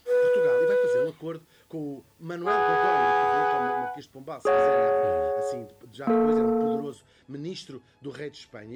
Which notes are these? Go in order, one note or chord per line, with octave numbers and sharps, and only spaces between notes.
B4
G#4 B4 F#5 G#5
G#4 C#5 F#5
A#3 A4